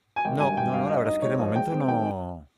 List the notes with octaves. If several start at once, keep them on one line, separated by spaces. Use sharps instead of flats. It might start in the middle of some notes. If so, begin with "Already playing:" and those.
G#5
G#1 G5
G2 G#5
G2 G5
G2 F5
G2 D#5
D#4 D#5
G#3 C#5
F3 D#5
G#3 G5
C4
D#3 G5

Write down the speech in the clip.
No, No, no, la verdad es que de momento no.